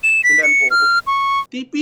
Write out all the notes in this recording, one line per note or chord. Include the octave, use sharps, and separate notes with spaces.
E7
B6
C#7
F6
C#6